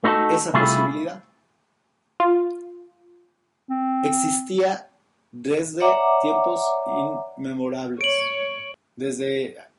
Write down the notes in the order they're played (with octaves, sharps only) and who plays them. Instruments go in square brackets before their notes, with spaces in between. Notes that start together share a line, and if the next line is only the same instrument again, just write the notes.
[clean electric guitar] A3 D#4 E4 F#4 A4
C3 G3 A3 E4 F4 G#4
[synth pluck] F4
[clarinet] C4
[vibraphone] C#5 D5 E5 F#5 A#5 D6
[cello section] C#5 [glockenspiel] D7 F#7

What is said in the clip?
esa posibilidad? Existía desde tiempos inmemorables desde